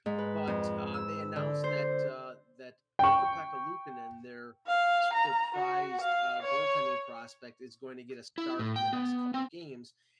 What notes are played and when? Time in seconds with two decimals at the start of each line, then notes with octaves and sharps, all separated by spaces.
0.06 G#2
0.18 B4
0.47 F2
0.94 E6
1.36 D3
1.64 C5
2.99 G5 C#6
4.67 F5
5.13 A#5
5.55 F#4
6.02 F5
6.43 C#5
8.38 E4
8.59 A2
8.76 G5
8.93 B3
9.34 C4